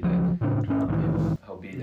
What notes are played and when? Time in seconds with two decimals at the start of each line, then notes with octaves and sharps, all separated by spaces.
0.03 C#2 F3 F#3
0.41 D1 A2 C#3 D4
0.68 G#1 C#4
0.88 C2 A2 D#3 E3